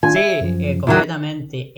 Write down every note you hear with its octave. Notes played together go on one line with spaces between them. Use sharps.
D#3 D4 F4 G#5
E5
F#2 F3
E2 D#3 F#3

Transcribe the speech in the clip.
Sí, eh, completamente.